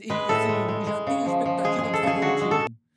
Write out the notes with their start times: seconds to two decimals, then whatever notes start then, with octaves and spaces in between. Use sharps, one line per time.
0.10 G#3 B4
0.29 A2 A4
0.49 G#3
0.68 G#3
0.87 G#3
1.07 C#3
1.26 F3
1.45 F3
1.64 G#3 G#4
1.79 G#3 G#4
1.93 A4
2.03 C#3 G#4
2.22 D3 F#4
2.41 G#3
2.51 A4